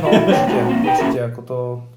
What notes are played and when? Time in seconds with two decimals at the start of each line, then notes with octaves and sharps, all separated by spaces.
0.05 E4 F#4
0.29 A#3 D4 B4 C#5 G5
0.47 G#3 A3 B3 C4 D#4 F#4
0.69 F3 A#3 C4
0.84 D#4 B4 G5
0.98 A#3 C#4 E4 F#4 G#4 A#4